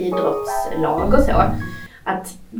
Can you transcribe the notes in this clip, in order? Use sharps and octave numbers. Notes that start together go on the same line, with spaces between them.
G#4 A#4 C#5 D#5 C#6 D#6
E5 G5 A5 B5
D#2 D3 C4 F#4 B6
F#2 A2 D#3 A#3
F3 C#6 G#6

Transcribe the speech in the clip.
idrottslag och så. Att